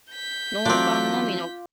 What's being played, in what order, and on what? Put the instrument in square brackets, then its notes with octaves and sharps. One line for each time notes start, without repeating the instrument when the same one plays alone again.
[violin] G6 B6
[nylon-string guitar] E3 F#3 A3 [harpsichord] C4 D4 [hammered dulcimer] F4 D6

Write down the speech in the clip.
脳幹のみの